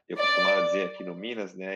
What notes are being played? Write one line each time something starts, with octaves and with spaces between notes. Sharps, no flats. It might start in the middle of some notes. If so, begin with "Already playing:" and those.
D5